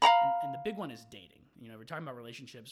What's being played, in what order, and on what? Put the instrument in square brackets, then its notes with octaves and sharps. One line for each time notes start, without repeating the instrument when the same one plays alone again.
[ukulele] F5 F#5 A#5 B5